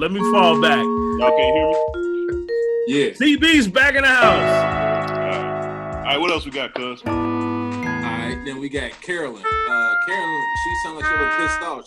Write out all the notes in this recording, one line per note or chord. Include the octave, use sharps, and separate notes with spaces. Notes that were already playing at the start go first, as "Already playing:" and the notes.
A#3 G#4 C#6
A#4 D#5 A5
F4
A#4
G#1 F#4 E5
G#2 B3 D4 E4 A5 D6
E2 A2 G#6 C7
A4
F5
A#5
D#4